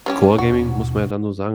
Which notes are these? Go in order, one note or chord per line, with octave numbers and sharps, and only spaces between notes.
G3 C#4 G4
D#2 B2 D4 F#4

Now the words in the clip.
Core Gaming, muss man ja dann so sagen.